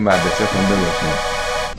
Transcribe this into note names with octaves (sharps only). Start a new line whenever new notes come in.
B4 D5 D#5 F#5 G#5 C#6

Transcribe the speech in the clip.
مدرسه خونده باشین.